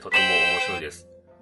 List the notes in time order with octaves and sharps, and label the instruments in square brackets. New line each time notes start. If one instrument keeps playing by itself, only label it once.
[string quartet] C5 G5 E6 [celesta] B6 E7 F#7